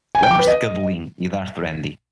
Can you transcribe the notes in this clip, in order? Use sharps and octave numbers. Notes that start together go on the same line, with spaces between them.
G#5
G5
D6
B4
D#5